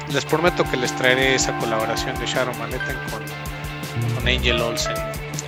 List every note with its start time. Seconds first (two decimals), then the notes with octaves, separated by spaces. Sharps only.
0.38 D4 F4 G5 G6
2.80 G6
3.96 A#2
4.24 C2
4.51 D#5
4.86 E5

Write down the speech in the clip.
les prometo que les traeré esa colaboración de Sharon Manhattan con, con Angel Olsen.